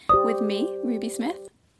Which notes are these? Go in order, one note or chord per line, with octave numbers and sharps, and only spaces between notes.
G4 C5 D5 D#6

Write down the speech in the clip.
with me, Ruby Smith.